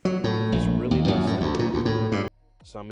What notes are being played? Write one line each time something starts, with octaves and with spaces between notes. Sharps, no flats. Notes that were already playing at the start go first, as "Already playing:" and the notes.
F#3
A2
A#1
D#2
F#2
A2
D2
A#2
D2
A2
G2